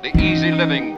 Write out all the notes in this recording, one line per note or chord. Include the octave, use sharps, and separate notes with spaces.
E3 C#4 D#4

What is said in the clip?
the easy living,